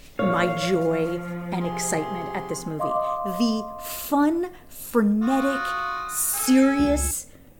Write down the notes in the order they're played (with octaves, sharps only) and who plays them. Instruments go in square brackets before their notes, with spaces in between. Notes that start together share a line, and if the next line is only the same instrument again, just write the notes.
[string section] F3 [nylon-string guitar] C#5 [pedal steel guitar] F5
[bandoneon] C3 G#4 C6
[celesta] D#5 F5 C6 D6 D#6
[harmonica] F4 F#4 D#6
A4 G#5
[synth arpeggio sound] C#2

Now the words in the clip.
my joy and excitement at this movie. The fun, frenetic, serious,